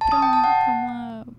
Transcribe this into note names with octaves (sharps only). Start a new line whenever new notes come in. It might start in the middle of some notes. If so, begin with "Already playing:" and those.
A5
D#6
G5
A5
F#5